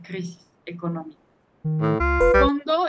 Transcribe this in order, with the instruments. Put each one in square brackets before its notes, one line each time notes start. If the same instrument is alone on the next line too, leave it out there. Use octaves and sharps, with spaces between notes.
[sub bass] D#3
[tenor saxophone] A2
[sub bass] C#2 [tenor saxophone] F4
[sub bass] F1 [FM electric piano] B4
[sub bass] B1 [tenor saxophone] G3